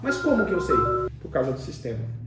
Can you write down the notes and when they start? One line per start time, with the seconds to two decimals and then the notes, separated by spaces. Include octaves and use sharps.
0.09 F#4 F6
0.24 F#4
0.38 A#4 F6
0.55 F#4
0.69 F#4 E6
0.85 D5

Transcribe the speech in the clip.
mas como que eu sei? Por causa do sistema.